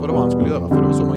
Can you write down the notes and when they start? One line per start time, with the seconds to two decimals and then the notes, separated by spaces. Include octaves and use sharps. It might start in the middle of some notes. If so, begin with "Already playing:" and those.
Already playing: E2
0.10 B2 G3 B3
0.41 F2
0.71 D3 G3 C4